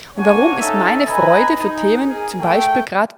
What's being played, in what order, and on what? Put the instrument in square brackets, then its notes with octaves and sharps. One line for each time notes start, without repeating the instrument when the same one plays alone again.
[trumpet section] A#3 D4 F#4 C#5 G#5
C#4 D#4 A4 E5 A5
B4 D#5 G#5 A#5 B5
D#4
G#4 A#4 G#5
A3 G5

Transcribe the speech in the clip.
und warum ist meine Freude für Themen, zum Beispiel gerade